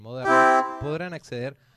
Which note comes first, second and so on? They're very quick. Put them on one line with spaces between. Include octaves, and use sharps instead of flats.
G4 E4 C4